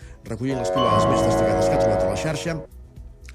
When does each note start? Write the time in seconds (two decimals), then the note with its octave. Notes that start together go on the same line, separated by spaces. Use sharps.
0.49 F#2
0.76 C6 C#6 F#7
0.88 A1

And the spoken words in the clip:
recollint les pilades més destacades que ha trobat a la xarxa,